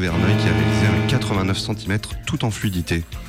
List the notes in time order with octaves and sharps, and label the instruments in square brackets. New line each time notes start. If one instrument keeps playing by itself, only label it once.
[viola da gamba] A2 D#3 G#3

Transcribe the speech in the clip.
Verneuil qui a réalisé un 89 cm tout en fluidité?